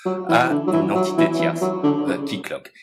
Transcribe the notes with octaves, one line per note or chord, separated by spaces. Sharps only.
F#3
E3
D3
F#3
E3
F#3
E3
E3
F#3
D3
C#3